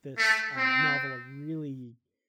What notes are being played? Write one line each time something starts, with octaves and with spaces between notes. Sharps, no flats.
A3
C4